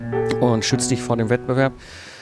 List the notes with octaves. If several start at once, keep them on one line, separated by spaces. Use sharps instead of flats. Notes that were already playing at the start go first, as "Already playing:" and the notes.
Already playing: A#2
G4 A4
B2